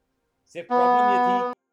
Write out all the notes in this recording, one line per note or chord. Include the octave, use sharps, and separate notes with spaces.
B3